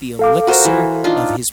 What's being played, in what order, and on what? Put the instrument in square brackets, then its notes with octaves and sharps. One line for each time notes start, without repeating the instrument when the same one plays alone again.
[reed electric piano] A4 F5 D6
[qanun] F#4 A#4 C5
E3
D4 D#4 F4